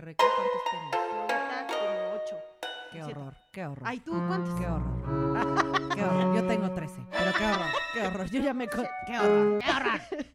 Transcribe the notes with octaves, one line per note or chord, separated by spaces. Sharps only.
B4 C5 A#5 C6
A#5
F4 A4 C5
A#3 C#4
F#4 A#4 D#5
F#5
F3
B1
C#3 E4
F#3
E4 D5 E5 A6
E6 A#6
D5
F#5
G#3 G#4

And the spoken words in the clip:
reque? ¿Cuántos tienes? ti. Ahorita como ocho. Qué Siete. horror, qué horror. Ay, ¿tú cuántos? Qué horror. Qué horror. Yo tengo 13, pero qué horror, qué horror. Yo ya me... Qué horror, qué horror.